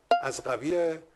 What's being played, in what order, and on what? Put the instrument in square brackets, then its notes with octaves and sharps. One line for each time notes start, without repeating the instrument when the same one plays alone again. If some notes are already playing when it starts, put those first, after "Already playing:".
[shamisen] F5